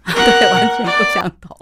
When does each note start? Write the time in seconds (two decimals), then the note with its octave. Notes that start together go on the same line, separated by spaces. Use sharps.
0.14 A#4 F#5
0.86 D5